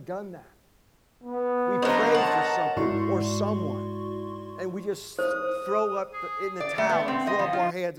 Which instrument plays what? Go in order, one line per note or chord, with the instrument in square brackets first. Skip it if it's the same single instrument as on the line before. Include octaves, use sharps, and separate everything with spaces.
[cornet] B3
[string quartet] D3 A#5 [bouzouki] F#3 C5 [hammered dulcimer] A#4 C#5 D#5
[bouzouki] F#5 [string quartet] A5 A#5
[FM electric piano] G#2 E4 F#4 D5 C6 C#6
[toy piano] C5 [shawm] D#6
[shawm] G#4
[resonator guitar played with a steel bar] D5
A3
B3
C4
D#5
F3
F4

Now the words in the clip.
done that? We prayed for something or someone, and we just throw up in the towel and throw up our hands